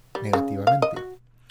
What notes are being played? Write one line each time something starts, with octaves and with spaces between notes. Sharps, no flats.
G3
C#3
F5
D#5
F#4